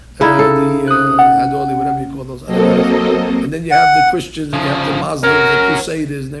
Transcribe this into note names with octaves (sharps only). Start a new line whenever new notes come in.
C#3 D#4 E4
A4
D#6 F#6
F#5
F#3 A#3 C4 A4 D#5
F#5
C#3 F3
C#4 F#4 A#4